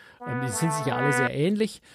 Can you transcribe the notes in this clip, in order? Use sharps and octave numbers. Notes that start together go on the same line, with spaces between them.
B3
A3
B3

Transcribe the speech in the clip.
ähm, die sind sich ja alle sehr ähnlich.